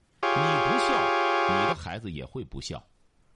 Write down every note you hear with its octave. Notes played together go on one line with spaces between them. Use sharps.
F4 G4 G#4 C#5